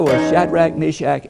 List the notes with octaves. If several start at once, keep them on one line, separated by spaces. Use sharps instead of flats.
E2 C#4 D#4